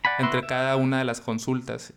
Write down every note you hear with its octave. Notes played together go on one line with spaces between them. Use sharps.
D5 F#5 G#5 B5
E4 F#4 B4 E5 C6
E5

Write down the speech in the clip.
entre cada una de las consultas.